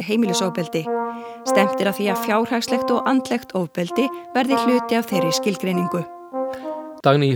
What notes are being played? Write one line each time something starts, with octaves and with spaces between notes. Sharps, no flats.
A#3
A#3
C4
A#3
C4
F4
A#3
C4
F4
C4
D#4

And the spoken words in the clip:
heimilisofbeldi. Stemtir að því að fjárhagslegt og andlegt ofbeldi verði hluti af þeirri skilgreiningu. Dagni